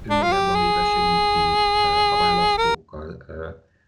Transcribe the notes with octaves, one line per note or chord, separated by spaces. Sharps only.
D4
F4
G4
G#4
A#4